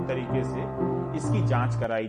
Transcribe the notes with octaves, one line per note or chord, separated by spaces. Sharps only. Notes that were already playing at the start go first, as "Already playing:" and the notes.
Already playing: C2 C3 F3
C2
C3 F3
A#1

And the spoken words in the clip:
तरीके से इसकी जाँच कराई